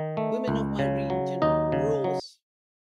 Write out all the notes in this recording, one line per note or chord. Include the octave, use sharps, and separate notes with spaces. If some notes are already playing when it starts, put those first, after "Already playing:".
Already playing: D#3 D#4
A3
C#2
C#3
F#3
D#2 D#4 D#5
C#3
F#3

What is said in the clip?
women of my region rose